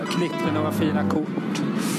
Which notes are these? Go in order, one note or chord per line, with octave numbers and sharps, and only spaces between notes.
B5
E4
G#2
G2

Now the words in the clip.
Klippte några fina kort